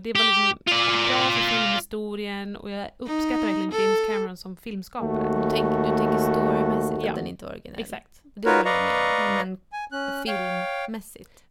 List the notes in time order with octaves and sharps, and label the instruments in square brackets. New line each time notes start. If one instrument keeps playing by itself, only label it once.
[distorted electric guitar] G4
F4 D5
[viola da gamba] D#4
A4
[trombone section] D#2 A3 F#4
[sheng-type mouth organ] D#4 F4 F#4 A#4 B4 C#5
B4 D5 D#5 F5 A#5 C#6
G#5
C#4 F#6
C#5 F5 G5